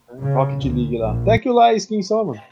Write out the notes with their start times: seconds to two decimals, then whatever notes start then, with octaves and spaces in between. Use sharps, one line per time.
0.21 C#3
0.63 D2
0.99 A#1